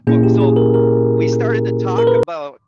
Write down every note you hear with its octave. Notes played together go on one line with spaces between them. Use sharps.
A#2 A#3 C#4 E4 G#4
G4
G#4
A#4
A#4
A#4
B4